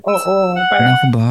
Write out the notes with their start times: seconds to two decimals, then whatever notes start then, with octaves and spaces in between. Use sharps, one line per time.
0.08 E6
0.56 F#5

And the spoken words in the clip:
Ano, oo, parang Ano ko ba?